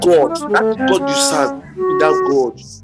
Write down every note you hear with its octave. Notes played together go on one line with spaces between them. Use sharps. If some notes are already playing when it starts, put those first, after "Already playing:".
D4
E4
D4
G#3
A3
C4
C#4
F#4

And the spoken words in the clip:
God, that Yeah. God you serve, in that God.